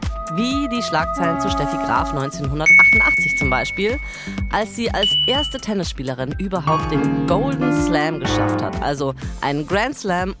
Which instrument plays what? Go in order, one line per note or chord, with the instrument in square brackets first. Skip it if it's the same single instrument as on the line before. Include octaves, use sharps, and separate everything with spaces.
[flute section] E5 D#6
[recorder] C#4
[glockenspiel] C#7
F#7
[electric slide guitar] D#3 F3 G#4 [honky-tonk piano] C#6
[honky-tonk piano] C#3 A#3
[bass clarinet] D4 [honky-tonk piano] F4
[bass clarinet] G#2 [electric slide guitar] G3 A3 F#4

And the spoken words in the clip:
Wie die Schlagzeilen zu Steffi Graf 1988 zum Beispiel, als sie als erste Tennisspielerin überhaupt den Golden Slam geschafft hat, also einen Grand Slam